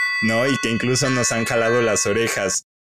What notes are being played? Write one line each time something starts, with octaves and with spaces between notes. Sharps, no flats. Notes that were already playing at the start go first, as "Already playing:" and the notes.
Already playing: C#6 F#6 B6
C#6 F#6
C#6 G6 A6
C#6 G6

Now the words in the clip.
¿no? Y que incluso nos han jalado las orejas